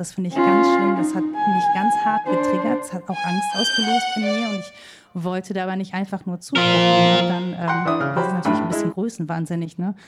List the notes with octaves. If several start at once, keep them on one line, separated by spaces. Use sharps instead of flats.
C#4 F4
D#4
G#5
D4 C5
G#5
G6
F#5
D5
F3 F4 A#4
F#5 G5 A#5 C6
E3 D4 E5 D#6
C#3 F6
F#4 G4 C5 C#5 A#5 B5
A1 G2 E5 B5
G#3 E4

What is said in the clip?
Das finde ich ganz schlimm. Das hat mich ganz hart getriggert. Es hat auch Angst ausgelöst in mir und ich wollte da aber nicht einfach nur zugucken. Und dann ähm, das ist natürlich ein bisschen größenwahnsinnig, ne?